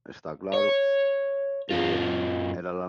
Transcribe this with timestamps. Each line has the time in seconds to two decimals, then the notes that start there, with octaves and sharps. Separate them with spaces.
0.53 C#5
1.71 F#2 F4